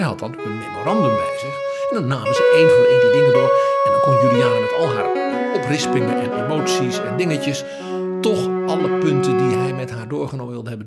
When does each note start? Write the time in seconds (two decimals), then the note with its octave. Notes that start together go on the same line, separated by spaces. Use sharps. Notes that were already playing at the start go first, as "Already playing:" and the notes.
Already playing: E4
0.38 G#4
0.87 C#5
2.26 C#5
2.36 B4
3.35 C#5
4.34 B4
4.83 G#4
5.00 F#4
5.15 C#4
5.32 B3
5.82 F#3
6.00 C#4
6.07 B3
6.31 G#3
6.57 F#3
6.82 F#3
6.93 G#3
7.06 F#3
7.17 G#3
7.30 C#4
7.80 F#3
8.79 F#3